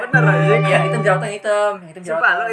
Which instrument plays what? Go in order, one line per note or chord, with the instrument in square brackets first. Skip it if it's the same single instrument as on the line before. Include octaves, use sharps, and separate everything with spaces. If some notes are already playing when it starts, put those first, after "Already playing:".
[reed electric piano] D#3 [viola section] G4 D5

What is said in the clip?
bener anjing Yang hitam jerawatan hitam, yang hitam Sumpah lo jerawatan.